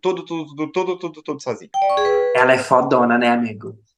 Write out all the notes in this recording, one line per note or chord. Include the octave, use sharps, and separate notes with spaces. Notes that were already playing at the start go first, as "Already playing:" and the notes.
G5
D5
C#6
G#4
B4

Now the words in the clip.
Tudo, tudo, tudo, tudo, tudo, tudo sozinho. Ela é fodona, né, amigo?